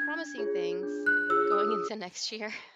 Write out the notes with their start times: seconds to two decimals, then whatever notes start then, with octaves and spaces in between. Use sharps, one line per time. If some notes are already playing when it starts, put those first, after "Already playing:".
Already playing: D4 G#6
0.38 F4 G#4 C#5
0.83 D4
1.06 F#6
1.29 F4 G#4 C#5 E6
1.52 D#6